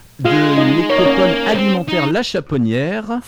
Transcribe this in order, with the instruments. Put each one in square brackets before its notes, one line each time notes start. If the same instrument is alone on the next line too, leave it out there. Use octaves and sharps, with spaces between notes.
[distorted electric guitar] G#3 [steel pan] F4 F5
[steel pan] D#4 D#5
[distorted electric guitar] A#3 [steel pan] C#5
[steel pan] D#5
C#4 C#5
[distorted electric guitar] C4
D#4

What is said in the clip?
De l'écopole alimentaire La Chaponnière.